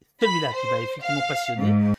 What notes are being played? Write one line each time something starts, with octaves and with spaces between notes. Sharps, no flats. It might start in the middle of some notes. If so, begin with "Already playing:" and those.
B5
C5
F5
G#2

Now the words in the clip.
celui-là qui m'a effectivement passionné.